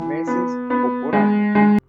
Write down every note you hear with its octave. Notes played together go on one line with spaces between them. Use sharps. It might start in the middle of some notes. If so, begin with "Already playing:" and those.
Already playing: E3
B3
B3
G#3
G#3